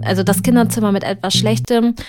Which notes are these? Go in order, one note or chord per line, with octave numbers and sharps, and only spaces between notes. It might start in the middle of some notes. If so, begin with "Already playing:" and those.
Already playing: A2
F3
F#3
F3
A#2
B2 F#3